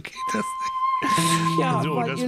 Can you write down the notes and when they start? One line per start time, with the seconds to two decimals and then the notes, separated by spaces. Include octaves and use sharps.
0.17 C6
1.18 E3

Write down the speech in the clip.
geht das nicht. Ja, so, weil das ihr